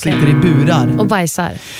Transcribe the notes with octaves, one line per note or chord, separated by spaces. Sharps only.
B2 D#3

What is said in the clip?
sitter i burar. Och bajsar.